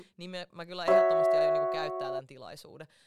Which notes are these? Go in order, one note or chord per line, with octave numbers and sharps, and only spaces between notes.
F#4 C#5 E5